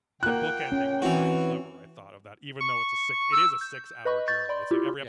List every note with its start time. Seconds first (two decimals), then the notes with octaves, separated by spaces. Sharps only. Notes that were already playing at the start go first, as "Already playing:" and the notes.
0.23 A#3 F4 F#5 G5 F#6
0.72 C#4
1.02 E3 C4 E4 F#4 C5
2.61 C#6
3.32 E6
3.61 G6
4.05 B4 D#5 B5 C#6
4.28 C#6 G6 A6
4.49 D5 B5 C6
4.71 E4 F4 G4